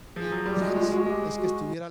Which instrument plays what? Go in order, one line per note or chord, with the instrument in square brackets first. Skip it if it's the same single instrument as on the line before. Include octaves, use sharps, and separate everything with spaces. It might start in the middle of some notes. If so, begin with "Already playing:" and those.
[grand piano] F3 [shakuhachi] G#4
[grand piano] F#3
[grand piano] G3 [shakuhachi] G4
[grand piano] G#3
[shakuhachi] F#4
[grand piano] G#3 [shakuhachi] F4
[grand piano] G#3 [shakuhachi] F#4
[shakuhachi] G#4
[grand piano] G#3 [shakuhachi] G4
[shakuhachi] F#4